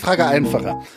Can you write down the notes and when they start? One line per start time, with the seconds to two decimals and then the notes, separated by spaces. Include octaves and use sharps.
0.17 B2
0.43 C2
0.70 G#5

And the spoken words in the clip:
Frage einfacher.